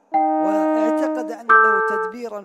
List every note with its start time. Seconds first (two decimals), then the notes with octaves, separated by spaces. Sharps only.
0.14 D#4 G5
1.49 A4 D6 E6 G6